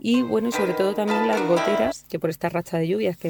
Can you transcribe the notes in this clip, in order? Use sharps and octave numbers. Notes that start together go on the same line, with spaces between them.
C5
D3 D#3 B4
D#4 F4 B4 A5
D4 F#4 A#4
D3 D#3 G3 E4